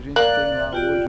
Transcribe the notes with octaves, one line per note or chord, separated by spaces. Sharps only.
A#3 D5 F#6
F4 G4 D5 G5